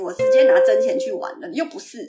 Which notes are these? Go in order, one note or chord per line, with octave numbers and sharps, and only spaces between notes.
C5